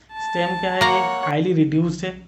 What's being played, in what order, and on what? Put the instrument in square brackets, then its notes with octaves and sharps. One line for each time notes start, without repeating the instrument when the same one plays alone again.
[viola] A5
[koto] A#3 A#5 [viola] C#5 F#5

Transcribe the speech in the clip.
स्टेम क्या है? ये हाईली रिड्यूस्ड है,